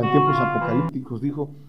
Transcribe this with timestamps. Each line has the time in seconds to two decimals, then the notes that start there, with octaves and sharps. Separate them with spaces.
0.02 F#4
0.26 F4
0.60 E3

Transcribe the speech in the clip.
En tiempos apocalípticos dijo